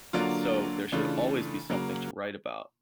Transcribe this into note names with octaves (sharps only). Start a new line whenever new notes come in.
D3 F#3 A#3 D4 F4
C#3 E3 A3 D4 F4
C#3 F#3 A#3 C#4